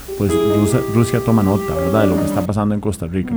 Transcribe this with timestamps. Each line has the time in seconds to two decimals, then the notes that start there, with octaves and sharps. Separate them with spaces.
0.08 G4
0.29 E4 G#4
0.50 D#4
0.70 G4
1.75 C#4
1.96 D4
2.17 D#4